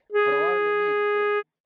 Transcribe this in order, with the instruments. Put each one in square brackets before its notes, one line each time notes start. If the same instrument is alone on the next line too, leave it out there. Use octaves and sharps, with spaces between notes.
[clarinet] G#4